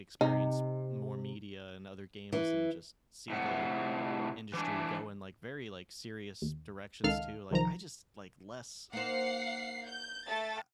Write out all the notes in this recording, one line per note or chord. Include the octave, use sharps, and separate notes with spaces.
C3 D#4
E3
A2 C3 F#5
E3 D4
D#2
C#2 D#3 D#4 A4 F5 F6
C2 D#3 F3 A#5
A#3 D#4 C5 F5 F#5 C7
G6
A3 A4 A6